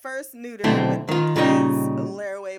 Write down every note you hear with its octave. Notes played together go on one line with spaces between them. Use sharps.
B1 D3 A3 C4 E4
D#3 F4
A#2 C#3 G3 D#4 D#5 G5